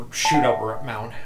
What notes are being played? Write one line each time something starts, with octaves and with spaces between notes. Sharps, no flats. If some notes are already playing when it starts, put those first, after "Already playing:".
A5
F#5
E5